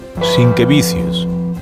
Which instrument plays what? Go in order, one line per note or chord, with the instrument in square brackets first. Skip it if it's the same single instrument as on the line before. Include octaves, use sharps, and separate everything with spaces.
[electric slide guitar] F2 B4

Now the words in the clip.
Sinkevicius.